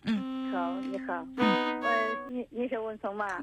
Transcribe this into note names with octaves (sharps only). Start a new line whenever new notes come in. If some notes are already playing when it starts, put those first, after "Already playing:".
C4
B3 D#4
C#5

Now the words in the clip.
嗯。好，你好。嗯。我，你你是文聪吗？